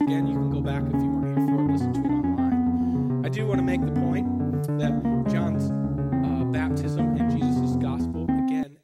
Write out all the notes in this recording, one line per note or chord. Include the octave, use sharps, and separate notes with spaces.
D4
C#3 C#4
D2
C#3
D#2
C#3
D#2
C#3 C#4
D#2
C#3
D3 C#4
C#4
D3
D4
F#2 C#4
B2 B3
C2 C#4
C#4
C2 D4
F2 C#4
F2 C4
F2 B3
F2
F2
C#3
C3
C3
C3
D#2 C4
D#2
D3
F#2 B3
F#2
F#2
D3
D3
D3
C#2 A#3
C#2
A#3
C3
C#3 G#3
F#2
C#3
C#3
D2
C#3
E2 C4
E2
B2
F2
D3
D3
E2 A#3
E2
A#3
C#3
F2 B3
C3
F2
E2
E2
E2
D#2 C4